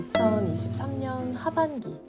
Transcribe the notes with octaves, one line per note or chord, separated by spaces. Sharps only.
G2 A#2 E5